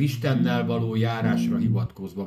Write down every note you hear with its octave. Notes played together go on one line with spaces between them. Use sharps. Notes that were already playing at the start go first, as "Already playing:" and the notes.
Already playing: A#2
F3 A#3
A#2
F3 A#3
A#2